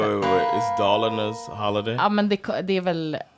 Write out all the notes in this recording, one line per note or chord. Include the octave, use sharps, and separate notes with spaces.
A#3 B4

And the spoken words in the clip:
wait, wait, wait. It's Dalana's holiday. Ja, men det, det är väl...